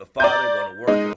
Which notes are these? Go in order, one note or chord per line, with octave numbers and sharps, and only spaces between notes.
D5 A#5 G6
G#3 D#4